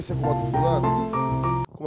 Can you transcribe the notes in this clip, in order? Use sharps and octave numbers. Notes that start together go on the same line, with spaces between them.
C2
A#2 F5 A5
C2
C2 G5 A#5
F3
A3 A5 C6
A3
C3 A#5 D6
C2
F3 A#5 D6